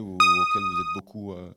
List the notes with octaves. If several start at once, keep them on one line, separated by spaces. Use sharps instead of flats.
D#6